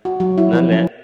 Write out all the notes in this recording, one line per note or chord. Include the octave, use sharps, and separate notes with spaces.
F#4
F#3
E4
F3
C#4